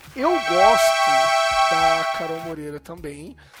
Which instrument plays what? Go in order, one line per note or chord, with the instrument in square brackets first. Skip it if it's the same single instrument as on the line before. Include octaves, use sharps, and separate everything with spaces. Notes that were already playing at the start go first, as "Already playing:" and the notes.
[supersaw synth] E5 G5 C#6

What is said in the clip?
Eu gosto da Carol Moreira também.